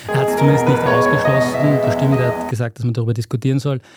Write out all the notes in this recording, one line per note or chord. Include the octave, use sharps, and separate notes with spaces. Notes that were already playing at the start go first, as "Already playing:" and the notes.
G#3 G#4
E2
A#4
B2
E2 B4
G#3 C#5
E2 C#5
B2 D#5
B2
E5
G#3
E2 E5
G#3
D#5
E2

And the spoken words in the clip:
Er hat es zumindest nicht ausgeschlossen. Das stimmt, er hat gesagt, dass man darüber diskutieren soll.